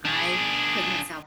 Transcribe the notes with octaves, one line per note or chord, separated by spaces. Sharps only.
D4 G#4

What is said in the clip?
I put myself